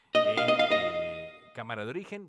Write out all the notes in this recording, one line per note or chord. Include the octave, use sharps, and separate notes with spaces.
D#5
F5
D#5
F5
D#5